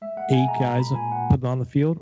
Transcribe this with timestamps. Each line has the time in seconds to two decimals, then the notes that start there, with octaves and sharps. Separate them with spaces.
0.01 G#3 E5
0.17 G#3 F#5
0.33 B2 G#5
0.48 G#3 A#5
0.65 A#2 A#5
0.80 A#2 B5
0.95 A#2 G#5
1.12 A#2 F#5